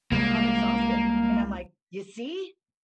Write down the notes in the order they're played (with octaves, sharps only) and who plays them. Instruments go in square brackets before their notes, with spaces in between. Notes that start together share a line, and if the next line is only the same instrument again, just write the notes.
[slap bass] C2 G3 G#3 [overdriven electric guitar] A#3